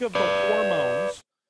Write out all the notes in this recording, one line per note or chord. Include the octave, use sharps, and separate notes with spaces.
B4 D5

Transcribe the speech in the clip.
of the hormones